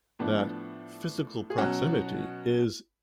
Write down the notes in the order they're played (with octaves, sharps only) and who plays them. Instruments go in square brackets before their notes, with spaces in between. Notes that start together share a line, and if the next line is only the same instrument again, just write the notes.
[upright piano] A2 F3 B3 D4
G#4
B2 F#3 C#4 F#4